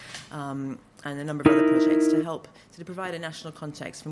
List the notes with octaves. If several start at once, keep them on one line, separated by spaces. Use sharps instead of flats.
D#4 E4 A#4